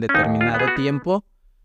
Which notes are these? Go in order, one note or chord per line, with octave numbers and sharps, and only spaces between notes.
C#4
D#2 D#4
F4
B3
G#4
F#4